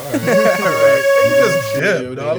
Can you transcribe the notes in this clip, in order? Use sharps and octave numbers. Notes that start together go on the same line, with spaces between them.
C#5
C#5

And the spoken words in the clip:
All right. Right. And you, You just don't chill, dip, dog.